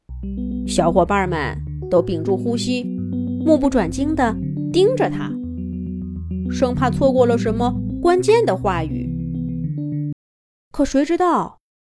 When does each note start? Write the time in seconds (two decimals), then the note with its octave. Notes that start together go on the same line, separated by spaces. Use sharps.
0.09 B1
0.23 G3
0.38 B3
0.51 B3
0.66 G3
0.81 B3
0.95 D2
1.10 D2
1.25 D3
1.38 D2
1.53 D2
1.67 D3
1.82 F#4
1.97 A2
2.12 A2
2.25 B3
2.40 G3
2.55 G3
2.69 B3
2.84 F#3
2.98 G2
3.13 B3
3.27 B3
3.41 B3
3.56 C4
3.70 A1
3.85 G2
3.98 C4
4.14 C4
4.27 F#3
4.42 D3
4.57 D4
4.72 D3
4.86 D3
5.00 D4
5.15 G3
5.30 B3
5.44 E2
5.58 F#3
5.73 F#3
5.87 F#3
6.02 E2
6.16 E2
6.31 F#3
6.46 B3
6.59 E2
6.74 D3
6.89 F#3
7.02 B3
7.18 A2
7.32 G3
7.47 A1
7.61 B3
7.76 A1
7.90 C4
8.04 C4
8.18 B2
8.33 B2
8.47 B2
8.61 C2
8.77 C3
8.90 B3
9.06 E3
9.19 E3
9.35 B3
9.49 E3
9.64 D3
9.78 D4
9.92 D3